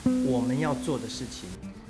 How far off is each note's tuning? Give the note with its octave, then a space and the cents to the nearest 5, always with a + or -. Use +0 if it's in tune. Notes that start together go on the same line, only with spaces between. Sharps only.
B3 +45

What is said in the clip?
我们要做的事情，